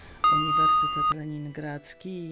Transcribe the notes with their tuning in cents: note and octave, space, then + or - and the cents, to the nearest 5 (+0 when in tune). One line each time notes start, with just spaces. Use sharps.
D#6 -5